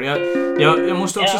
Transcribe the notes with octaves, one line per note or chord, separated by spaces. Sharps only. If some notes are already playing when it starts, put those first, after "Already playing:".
F4 C5
C#4
F4 C5
C#4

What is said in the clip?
Jag, jag, jag måste också Ja.